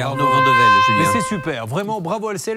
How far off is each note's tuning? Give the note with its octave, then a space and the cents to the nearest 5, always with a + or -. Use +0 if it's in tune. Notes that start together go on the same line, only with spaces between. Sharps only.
C5 -10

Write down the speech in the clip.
Arnaud Vandevel, Julien. Mais c'est super, vraiment bravo LCL.